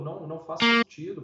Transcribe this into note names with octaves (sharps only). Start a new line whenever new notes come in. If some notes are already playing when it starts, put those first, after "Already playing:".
A#3